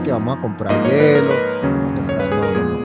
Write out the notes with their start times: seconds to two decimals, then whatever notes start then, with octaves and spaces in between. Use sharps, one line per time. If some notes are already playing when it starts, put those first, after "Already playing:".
Already playing: F#2 F3 B3 D#4
0.69 G#2 F3 A#3 D#5
0.85 C#5
1.00 B4
1.15 A#4
1.31 B4
1.62 D#2 C#3 F#3 C#4
2.09 C#5
2.20 B4
2.32 G#4
2.43 A#4
2.55 A#2 G#3 B3 G#4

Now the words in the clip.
que vamos a comprar hielo, vamos a comprar, no, no, no.